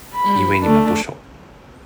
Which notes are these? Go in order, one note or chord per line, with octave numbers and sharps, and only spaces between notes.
B5
A3 D4